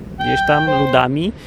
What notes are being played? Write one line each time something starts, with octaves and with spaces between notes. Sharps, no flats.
G5
C5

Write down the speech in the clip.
gdzieś tam ludami.